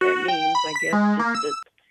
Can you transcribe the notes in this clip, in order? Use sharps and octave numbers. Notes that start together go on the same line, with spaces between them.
F#4
G5
B5
B6
G#3
A#3
E6